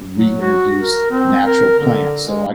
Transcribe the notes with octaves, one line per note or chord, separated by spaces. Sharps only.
F#3
F#4
A#4
C4
A#4
D3
G#3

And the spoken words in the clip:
to reintroduce natural plants. So I